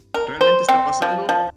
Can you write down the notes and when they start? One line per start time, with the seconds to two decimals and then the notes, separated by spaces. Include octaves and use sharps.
0.14 A#4
0.41 C5
0.69 C4
1.02 F3
1.29 F3